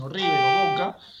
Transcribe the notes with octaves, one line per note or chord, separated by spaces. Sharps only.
G4